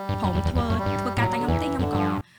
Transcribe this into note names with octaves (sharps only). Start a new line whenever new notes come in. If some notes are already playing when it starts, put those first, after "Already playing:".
Already playing: G3
G2
F#2
E2
E2
E2 G3
F#2 A3
G3
G2
A2 F#3
D3
E2 E3
F#2 D3
G2